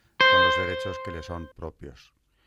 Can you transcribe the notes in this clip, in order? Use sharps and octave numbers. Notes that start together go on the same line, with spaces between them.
C5